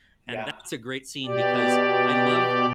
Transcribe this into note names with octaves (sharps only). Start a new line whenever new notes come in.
B2 G4 D5